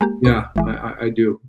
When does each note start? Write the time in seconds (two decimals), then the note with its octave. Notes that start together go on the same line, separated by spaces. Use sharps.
0.01 G#3 A#3 G4
0.25 C#2 A#2 C#6
0.56 G#1 E3 G#3